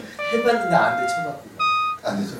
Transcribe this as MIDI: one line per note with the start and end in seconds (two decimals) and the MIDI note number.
0.19 0.48 74
0.51 1.39 77
1.60 1.93 87